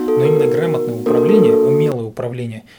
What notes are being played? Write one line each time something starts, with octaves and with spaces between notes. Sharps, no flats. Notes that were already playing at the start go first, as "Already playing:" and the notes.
Already playing: B3 D#4 F#4
A4
A#4
A#3 D4 F#4 A4 A#4
A#4
A4
A4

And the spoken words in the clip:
Но именно грамотное управление, умелое управление